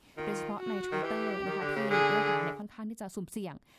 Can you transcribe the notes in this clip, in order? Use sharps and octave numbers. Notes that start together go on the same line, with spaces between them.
D#3 F4
F#4
D#3
E3 G4
D#3
D3
C#3
D3 G#4